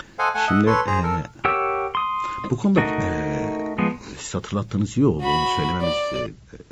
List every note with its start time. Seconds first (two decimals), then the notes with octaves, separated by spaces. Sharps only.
0.19 A4 C5 D#5 F5 F#5 G#5
0.34 A3 F#5 G#5
0.47 D#5 E5 F#5
0.67 A4 B4 C#5 C6
0.87 G#4 C5 A#5
1.03 A4 A#4
1.45 G4 A#4 C#5 F#5 E6
1.95 C6 D#6
2.77 A3 D#4 F#4 A#4
3.78 F3 G#3 B3
5.21 F#4 B5
5.81 D5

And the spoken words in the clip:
Şimdi e, bu konuda e, siz hatırlattığınız iyi oldu. Onu söylememiz, e,